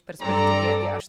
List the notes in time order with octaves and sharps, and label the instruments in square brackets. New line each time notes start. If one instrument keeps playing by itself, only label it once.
[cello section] G2 A4 D5 [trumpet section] C4 D4 A#5